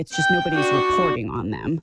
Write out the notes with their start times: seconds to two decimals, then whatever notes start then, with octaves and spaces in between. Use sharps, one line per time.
0.12 G5
0.53 D4 F#4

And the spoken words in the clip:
It's just nobody's reporting on them.